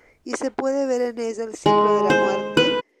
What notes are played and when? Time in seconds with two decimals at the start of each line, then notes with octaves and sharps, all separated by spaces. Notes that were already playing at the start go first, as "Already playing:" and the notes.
1.66 G#3
2.10 C5
2.57 B4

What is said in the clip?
y se puede ver en ella el ciclo de la muerte